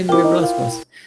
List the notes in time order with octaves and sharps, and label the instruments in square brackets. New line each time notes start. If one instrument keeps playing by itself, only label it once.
[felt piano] E4 C5 G5 [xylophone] A#4 D6
[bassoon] D#4
F4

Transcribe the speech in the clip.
e me ver pelas costas.